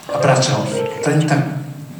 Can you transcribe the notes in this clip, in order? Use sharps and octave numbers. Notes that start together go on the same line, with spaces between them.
D5
C5
A#4
A4
A#4